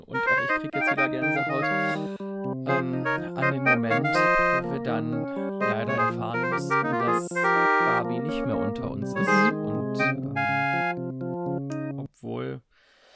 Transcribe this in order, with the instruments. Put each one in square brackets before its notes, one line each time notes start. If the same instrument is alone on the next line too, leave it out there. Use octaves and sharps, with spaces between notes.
[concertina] A#4
C5
C#5
[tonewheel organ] D#4 [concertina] C5 D#5
[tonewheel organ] D#4 [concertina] F5
[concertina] G5
C#5 F5
[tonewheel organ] D#4 [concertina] D#5 G5
[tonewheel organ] D#3 [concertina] G5
[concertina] F5
[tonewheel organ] D#3 [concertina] D#5
[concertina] C#5 F5
[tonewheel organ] G3
G3
G3
C3
[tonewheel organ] F3 [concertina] G#4 C5
[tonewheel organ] D#4
[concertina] A#4 C#5
[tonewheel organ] F3
[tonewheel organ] C#4 [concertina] C5 D#5
[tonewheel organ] A#3 [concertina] D#5 G5
[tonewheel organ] D#3 [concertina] C#5 F5
[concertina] F5
[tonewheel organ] F3 [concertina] C5 D#5
[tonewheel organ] F3
A#3
D#3
C#4
G3
[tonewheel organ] G#3 [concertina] C5 D#5
[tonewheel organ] A#2 [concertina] C#5
[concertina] G#4 C5
[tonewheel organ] F3
[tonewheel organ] F3 [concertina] A#4
[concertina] C5
G4 A#4
[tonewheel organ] C#3
[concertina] G4 A#4
[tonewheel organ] A#3 [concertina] D#4
[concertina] F4
G4
[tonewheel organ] F3 [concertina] F4 G#4
[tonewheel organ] F3 [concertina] C5
[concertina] G4 A#4
[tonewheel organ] D#4
F3
A#3
C#4
A#3
C3
G3
[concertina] C#5
[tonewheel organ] D#3 [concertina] G#4 C5
[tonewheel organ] G#3
C3
[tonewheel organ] C#3 [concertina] D#5 G5
[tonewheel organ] C#3
[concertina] F5 G#5
[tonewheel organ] C#3
F3
C3
F3
C#3
D#4